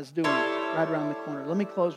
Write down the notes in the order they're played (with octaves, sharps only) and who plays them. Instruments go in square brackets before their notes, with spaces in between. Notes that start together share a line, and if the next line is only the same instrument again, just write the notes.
[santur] G3 A3 [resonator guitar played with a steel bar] E4 [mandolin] C#5 C6 D6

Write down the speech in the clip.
is doing right around the corner. Let me close